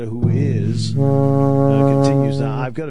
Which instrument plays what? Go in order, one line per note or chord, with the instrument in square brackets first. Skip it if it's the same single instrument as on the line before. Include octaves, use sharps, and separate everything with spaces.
[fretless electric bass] A2 D#3 F3
[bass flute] C#3